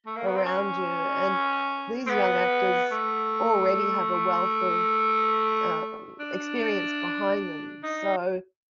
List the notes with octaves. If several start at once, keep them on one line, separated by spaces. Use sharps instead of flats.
A3
A#3
B3
C4
C#4
C4
B3
A3
D4
D#4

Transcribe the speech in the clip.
around you. And these young actors already have a wealth of um, experience behind them, so